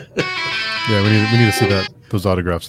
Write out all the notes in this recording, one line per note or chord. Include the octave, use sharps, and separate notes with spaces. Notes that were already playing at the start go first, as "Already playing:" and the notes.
F#4
E4
A3
E4
C4
G#4